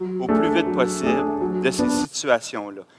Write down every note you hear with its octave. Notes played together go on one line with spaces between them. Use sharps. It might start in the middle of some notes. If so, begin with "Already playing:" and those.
Already playing: F#3
A3 D4 G#4
F#3
A3 D4 G#4
F#3
B3 D4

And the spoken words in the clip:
au plus vite possible de ces situations-là.